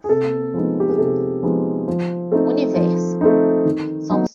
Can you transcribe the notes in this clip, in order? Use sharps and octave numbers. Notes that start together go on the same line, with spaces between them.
G#4
C3 A4
F3 G#3 B3 D#4
G4
G#4
C3 A4
F3 G#3 B3 D#4
F3
A3 C4 D#4
F3
A3 C4 D#4
D#3
F#3 B3 D#4